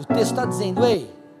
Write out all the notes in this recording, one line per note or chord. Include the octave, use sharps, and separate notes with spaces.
B2 F#3 A#3 C#4 E5
B2 F#3 B3
A#2 F#3 A#3 C#4 G#5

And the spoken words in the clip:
O texto está dizendo, ei,